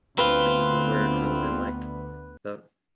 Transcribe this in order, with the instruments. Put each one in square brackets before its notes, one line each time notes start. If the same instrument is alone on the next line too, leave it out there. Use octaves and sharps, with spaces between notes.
[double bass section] D2 D3 B3 [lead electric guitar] C4 F4 [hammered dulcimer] B4